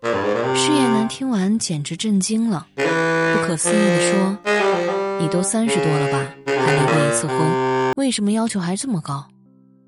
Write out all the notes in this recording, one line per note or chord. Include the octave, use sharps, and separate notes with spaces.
A#2
G2
G#2
A#2
C3
C#3
E3
F3
G#3
G3
F3
G3
C#3
C#3
C3
C#3
C3
A#2
C3